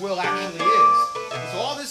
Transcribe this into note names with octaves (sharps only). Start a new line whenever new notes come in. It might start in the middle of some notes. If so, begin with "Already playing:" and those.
F#3 G3 D4
A#3 C5 D5 G#5
A3 B4
B2 F3 D#5 E5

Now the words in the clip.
will actually is. And so all this